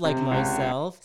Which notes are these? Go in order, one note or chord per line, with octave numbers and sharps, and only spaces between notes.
C3
C#2